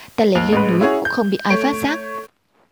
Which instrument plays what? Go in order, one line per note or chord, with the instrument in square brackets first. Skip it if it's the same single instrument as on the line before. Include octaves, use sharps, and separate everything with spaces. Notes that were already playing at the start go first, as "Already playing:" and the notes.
[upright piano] D#2 F7
A1 G#3 B4
C#4 E4 F#4 G#4 C#5
G6
A3 C#5 D7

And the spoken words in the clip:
ta lén lên núi cũng không bị ai phát giác.